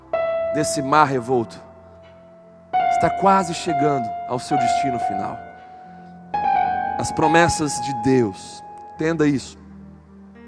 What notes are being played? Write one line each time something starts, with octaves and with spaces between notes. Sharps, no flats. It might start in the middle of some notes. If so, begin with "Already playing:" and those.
E5
F#5
F5
F5
F#5
F5
F#5
G#5
G5
F#5
G5
G#5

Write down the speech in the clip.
desse mar revolto. Está quase chegando ao seu destino final. As promessas de Deus, entenda isso.